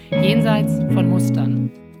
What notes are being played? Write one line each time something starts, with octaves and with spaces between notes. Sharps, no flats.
E2 D#3 A3 C#4 C#5
B2 A3 C#4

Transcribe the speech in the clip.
jenseits von Mustern.